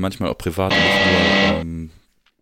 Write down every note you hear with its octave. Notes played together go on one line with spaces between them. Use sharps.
G2 C#4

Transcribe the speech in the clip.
manchmal auch privat und nicht nur, ähm,